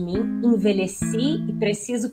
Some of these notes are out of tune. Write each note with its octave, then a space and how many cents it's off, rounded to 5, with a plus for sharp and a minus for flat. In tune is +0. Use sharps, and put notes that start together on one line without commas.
G#3 +0 C4 +0
E3 +0 A3 +30